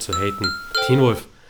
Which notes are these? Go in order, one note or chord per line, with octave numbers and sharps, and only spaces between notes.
E6
F6
A4 C5 G5 F6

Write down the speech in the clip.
zu haten. Teen Wolf,